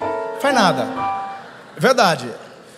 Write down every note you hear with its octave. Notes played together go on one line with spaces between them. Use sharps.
C#4 A4 A#4 E5 A5 B5
C4 C#4 E4 A#4 G5
G5 B5 D6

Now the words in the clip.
faz nada. Verdade.